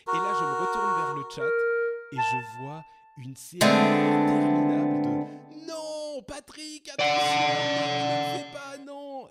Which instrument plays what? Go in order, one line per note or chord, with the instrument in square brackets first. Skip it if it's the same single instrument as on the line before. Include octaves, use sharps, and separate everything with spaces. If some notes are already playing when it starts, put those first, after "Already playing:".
[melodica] F#4 A#4
[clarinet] A#4
A5
[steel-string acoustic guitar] D3 G#3 A3 B3 C4 D4
[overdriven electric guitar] D5 F#5